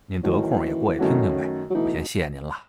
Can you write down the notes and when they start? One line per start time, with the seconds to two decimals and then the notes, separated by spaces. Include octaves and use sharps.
0.23 F#2 D#3 E3 A3 C#4 F#4
0.99 F#2 D#3 A3 C#4 F#4
1.70 F#3
1.75 B2 E3 A3 D#4